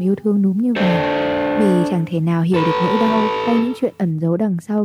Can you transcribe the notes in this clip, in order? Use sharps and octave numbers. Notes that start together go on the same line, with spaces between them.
D4 A4 C5
A4 B4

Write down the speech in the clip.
yêu thương núm như vậy. Vì chẳng thể nào hiểu được nỗi đau hay những chuyện ẩn giấu đằng sau